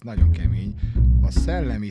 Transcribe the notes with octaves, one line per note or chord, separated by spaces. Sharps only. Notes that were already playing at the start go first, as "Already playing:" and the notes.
E2 C#3
E2 A2
C#2
A2
B1 A2
B1 C#4